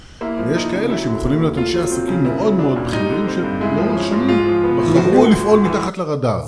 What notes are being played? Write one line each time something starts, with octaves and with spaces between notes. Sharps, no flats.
A#3 E4
F3
D#4
C#3
F#3 E4
D3
A#3
D#2
A3 F4
F#3
C4
C#3
B3 E4
F#3
D4
A#2
G3 D#4
D3
C4
G2
G#3 E4
F3
C#4
G#2
G#3 F4
F3
B3
A2
F3 F#4
D3
D2
D2
E3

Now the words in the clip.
ויש כאלה שהם יכולים להיות אנשי עסקים מאוד מאוד בכירים שלאורך שנים בחרו לפעול מתחת לרדאר.